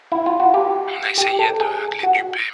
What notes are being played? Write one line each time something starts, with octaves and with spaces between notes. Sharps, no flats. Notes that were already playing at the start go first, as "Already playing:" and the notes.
E4
F4
F#4
G4
G4
A4
G#4
F#4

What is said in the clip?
On a essayé de, de les duper,